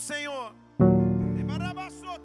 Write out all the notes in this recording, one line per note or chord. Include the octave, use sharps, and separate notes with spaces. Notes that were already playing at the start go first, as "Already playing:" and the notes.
D#2 A#2 F#3